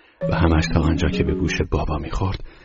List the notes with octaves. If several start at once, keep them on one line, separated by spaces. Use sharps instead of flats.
E3 C#5
E3
E3
B3
C#4
F#3
F#3 G#4
C#4 F#4
E3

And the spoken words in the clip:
و همش تا آنجا که به گوش بابا می خورد